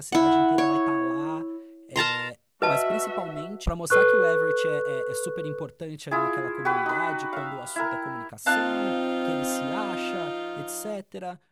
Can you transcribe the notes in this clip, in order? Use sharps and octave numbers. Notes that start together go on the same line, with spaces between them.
E4 F#5
C#5
A#4 A5 A#5 C6
F#4 B4 D#5 E5 A5
A4 B4 C#6 F#6
E4 F4 G#4
F#4 G4 B4
D#4 B4
E5 F5
E4 A#4
F3 C4 D#4 F4 F5 A5 F#6